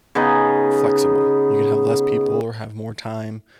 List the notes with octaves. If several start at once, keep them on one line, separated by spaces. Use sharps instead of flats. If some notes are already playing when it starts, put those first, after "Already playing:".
C#3 B3 D#4